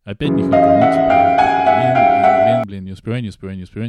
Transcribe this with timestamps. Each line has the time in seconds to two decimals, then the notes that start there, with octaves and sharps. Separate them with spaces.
0.24 F#2 C#3 E3
0.52 D#5 F5
0.81 E5 F#5
1.10 F5 G5
1.38 F#5 G#5
1.66 E5 F#5
1.95 F5 G5
2.23 E5 F#5